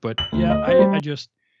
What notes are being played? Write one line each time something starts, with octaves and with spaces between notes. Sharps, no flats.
F#7
D2
D#5
C4
G3